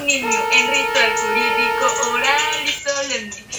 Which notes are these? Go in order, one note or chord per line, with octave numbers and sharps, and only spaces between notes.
A4 A#4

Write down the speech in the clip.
niño en ritual jurídico oral y solemne,